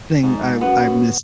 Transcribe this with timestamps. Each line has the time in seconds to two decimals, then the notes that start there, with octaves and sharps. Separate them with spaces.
0.23 G#2
0.61 F#2 B3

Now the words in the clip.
thing i i miss